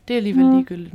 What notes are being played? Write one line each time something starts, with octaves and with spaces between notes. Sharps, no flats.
C4